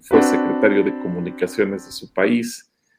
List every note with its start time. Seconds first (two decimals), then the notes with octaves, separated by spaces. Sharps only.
0.11 C4 D4 F#4 B4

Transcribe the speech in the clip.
fue secretario de comunicaciones de su país,